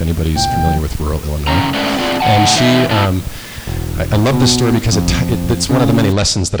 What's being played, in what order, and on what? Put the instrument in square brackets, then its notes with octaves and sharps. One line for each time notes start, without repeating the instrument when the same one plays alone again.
[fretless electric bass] G1 C#2 A2 [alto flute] G5
[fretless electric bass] F1 F2 B2
D3 E3 F#3
[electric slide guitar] F2 G#2 C#3 C#4 A#5
G#3 A3 C#4 D4 B4 C5
B3 C4 D4 F4 G#4 B4
A2 C#3 F#5 A5
E3 D#4 C5 E5
F#2 C#3 F#3 A#3 E4 A5
[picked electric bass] E1
B2
F2
C#3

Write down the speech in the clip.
anybody's familiar with rural Illinois. And she, um, I, I, love this story because it, it, it's one of the many lessons that